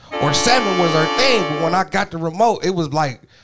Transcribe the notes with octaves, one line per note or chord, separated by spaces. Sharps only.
C#4 D4 F4 A4 C#5 D5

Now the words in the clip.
or seven was her thing, but when I got the remote, it was like